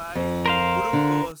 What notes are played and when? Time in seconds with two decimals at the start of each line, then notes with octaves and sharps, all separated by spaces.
0.15 F2
0.46 A#4 C5 F5
0.93 D3